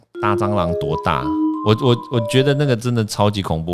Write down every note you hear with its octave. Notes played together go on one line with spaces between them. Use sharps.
F4
D#5
G#4
B5
D#4
C6
B5
D5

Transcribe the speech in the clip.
大蟑螂多大？我我我觉得那个真的超级恐怖。